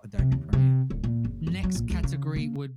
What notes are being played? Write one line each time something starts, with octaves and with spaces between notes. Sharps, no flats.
C3
D#2
C3
D1
A#2
F#1
F#2
F#3
A#1
C#2
C#3
A#3